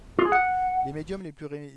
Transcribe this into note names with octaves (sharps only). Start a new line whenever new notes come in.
F4
G#4
F#5